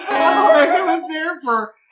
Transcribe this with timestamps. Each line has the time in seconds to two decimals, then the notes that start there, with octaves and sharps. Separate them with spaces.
0.11 C#4
0.15 G#3
0.20 E4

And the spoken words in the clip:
I'm like, I was there for